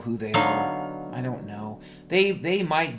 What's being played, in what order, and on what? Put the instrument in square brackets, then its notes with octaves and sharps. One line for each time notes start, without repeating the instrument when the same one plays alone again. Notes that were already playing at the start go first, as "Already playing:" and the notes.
[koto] D3 F#3 B3 D#4 F5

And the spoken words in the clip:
who they are. I don't know. They they might